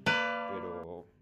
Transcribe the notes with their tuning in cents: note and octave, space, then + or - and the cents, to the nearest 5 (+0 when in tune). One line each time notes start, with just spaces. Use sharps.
A#3 -20 B4 +20 D5 +5